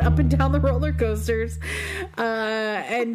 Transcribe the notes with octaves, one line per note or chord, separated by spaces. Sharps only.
D#2 D#3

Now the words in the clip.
up and down the roller coasters, uh, and